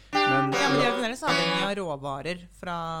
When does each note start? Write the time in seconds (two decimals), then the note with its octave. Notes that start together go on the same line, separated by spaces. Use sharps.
0.13 D4 G4
0.52 F#3 A#3 B3
1.27 E3 B3 C#4